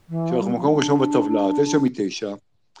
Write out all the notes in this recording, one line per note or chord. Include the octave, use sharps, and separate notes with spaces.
E3
F3
G3
F3
D4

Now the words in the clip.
שאנחנו מקום ראשון בטבלה, תשע מתשע,